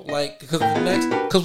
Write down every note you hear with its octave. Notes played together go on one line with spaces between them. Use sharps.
D#5
A2 A#4 G5
B3 F4 G#4 D#5
B3 E4
D4 F#4 G4 A#4 B4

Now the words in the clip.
Like because the next because